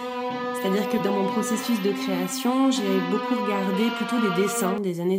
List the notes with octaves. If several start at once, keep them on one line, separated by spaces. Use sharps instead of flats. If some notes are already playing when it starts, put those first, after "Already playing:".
Already playing: B3
B3
B3
C4
B3
A#3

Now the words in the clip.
C'est-à-dire que dans mon processus de création, j'ai beaucoup regardé plutôt des dessins des années